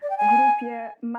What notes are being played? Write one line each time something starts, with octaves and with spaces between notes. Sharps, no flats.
D5
G5
G#5